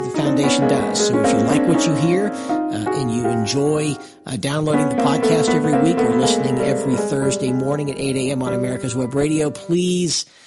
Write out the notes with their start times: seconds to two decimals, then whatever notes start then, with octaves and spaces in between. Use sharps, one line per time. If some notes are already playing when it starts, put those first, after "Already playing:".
Already playing: F#4 G#4
0.14 D#4
0.25 C4 D4
0.43 B3 C#4
0.62 G#3 A#3
0.81 G#3
0.99 G#3
1.13 C#4
1.24 A#3 C4
1.50 C4 D4
1.74 C#4 D#4
2.49 D#4 F4
2.86 F#4 G#4
3.24 F4 G4
4.73 B3 C#4
4.98 A#3 C4
5.22 A3 B3
5.48 A3 B3
5.64 B3
5.73 A#3 C4
5.97 A3 B3
6.12 B3
6.22 G#3 A#3
6.59 G3 A3
6.93 G3
6.97 G#3
7.22 G3
7.47 G#3
8.46 G3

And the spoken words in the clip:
the foundation does. So if you like what you hear uh, and you enjoy uh, downloading the podcast every week or listening every Thursday morning at 8 a.m. on America's Web Radio, please